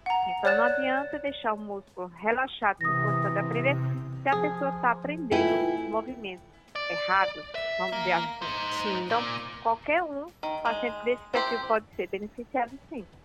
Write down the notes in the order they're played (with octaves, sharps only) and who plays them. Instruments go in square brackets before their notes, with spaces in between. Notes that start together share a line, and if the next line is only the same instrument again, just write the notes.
[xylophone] F#5 A#5
C#5 D5 F#6 A6 E7
[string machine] C3 [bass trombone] E3 [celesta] D#6 A#6
[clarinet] F3 [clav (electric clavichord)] G#4
[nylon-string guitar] A3 E4 [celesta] F4 B4 G5 [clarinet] G#5
[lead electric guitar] D5
E5
A#3
D#4 C5
A#2
[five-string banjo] D#3
G#3
C4 E4 G4 C5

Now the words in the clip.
Então não adianta deixar o músculo relaxado com condição de aprender se a pessoa está aprendendo movimentos errados, vamos dizer uhum. assim. Sim. Então, qualquer um paciente desse perfil pode ser beneficiado sim.